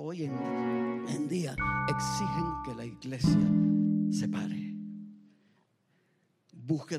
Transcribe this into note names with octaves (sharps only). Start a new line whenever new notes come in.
B2 A#3 C#4 F#4
C2 D4 D6 F#6 C#7
E3 G#3 D4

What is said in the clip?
hoy en, día exigen que la iglesia se pare, busque